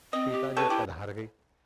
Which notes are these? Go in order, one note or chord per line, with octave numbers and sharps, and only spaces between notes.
C4 D#5
G4
C3 A4 B4 C#5
E4 G4